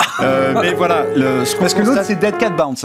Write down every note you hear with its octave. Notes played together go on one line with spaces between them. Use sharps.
A1 G#2 F#3 C#4 F#4
A4
G#4
G#4
A4
G#4
F#4
F4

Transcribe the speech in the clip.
Euh, mais voilà, le, ce parce que l'autre c'est Dead Cat Bounce.